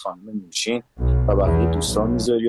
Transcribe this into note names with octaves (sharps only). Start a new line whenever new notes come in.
B1
E2
B1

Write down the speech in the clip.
خانم نوشین و بقیه دوستان می‌ذاری